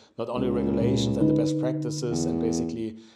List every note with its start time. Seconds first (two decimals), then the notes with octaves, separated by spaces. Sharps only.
0.36 C#2
0.82 A#2
1.21 D3 D#4 B4
2.11 E2